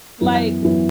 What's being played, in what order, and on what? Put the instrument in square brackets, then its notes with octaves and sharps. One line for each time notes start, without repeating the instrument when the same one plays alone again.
[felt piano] F#2 E3 B3
F#2 E3 B3